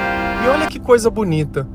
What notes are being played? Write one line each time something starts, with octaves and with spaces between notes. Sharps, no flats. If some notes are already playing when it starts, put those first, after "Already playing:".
Already playing: G3 A#3 F4 G4 C5
G4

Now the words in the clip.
E olha que coisa bonita.